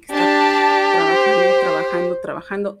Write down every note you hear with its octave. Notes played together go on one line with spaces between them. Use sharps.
D4 G4 A5
C5